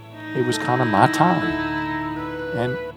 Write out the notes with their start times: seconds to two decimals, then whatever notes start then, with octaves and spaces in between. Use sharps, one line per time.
0.15 D#4
0.67 E4
2.16 B4